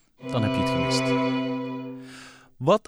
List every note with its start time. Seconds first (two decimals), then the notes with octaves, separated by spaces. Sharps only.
0.22 C3 B4